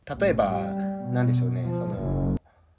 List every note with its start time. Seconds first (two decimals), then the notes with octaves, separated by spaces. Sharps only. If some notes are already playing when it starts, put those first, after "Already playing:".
0.14 A1
0.49 G3
0.99 B2
1.63 F3
1.96 F#1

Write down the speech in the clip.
例えば、なんでしょうね、その、